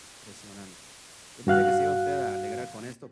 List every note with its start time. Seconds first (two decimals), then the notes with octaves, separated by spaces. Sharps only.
1.47 G2 F#4 F5 F#6